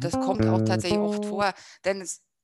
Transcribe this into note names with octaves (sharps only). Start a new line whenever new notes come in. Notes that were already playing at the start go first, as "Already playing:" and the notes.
C4
A2
G#3